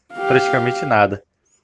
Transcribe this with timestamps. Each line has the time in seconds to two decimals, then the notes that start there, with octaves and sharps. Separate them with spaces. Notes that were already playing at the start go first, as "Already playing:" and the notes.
0.14 G4 F5